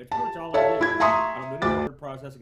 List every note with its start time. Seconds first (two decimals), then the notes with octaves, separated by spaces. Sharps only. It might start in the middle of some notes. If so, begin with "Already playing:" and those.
0.12 A5
0.54 A4 C#5 E5 F5 A5
0.81 E4 G#6
1.00 E5 G#5 A#5 C6 C#6 D#6
1.62 D2 D6 A6